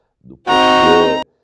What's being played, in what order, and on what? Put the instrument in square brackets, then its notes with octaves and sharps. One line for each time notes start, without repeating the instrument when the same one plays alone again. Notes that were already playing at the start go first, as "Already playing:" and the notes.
[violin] C4 D#4 [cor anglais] F#4 [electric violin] A#5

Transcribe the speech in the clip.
do Porto B,